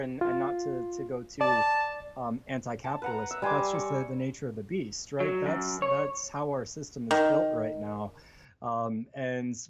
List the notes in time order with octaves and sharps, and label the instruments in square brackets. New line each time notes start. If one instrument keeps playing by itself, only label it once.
[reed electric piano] F4
[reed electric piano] D5 [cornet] A5
[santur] A5
B4 F#5 A#5
E5
G3 G#5 C6 D6
D5 C#6
[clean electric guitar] F#3
F#2
C#5
[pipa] D#3